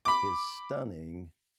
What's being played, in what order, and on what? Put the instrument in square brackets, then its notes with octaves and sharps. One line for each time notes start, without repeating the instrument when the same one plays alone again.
[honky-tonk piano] B5 D6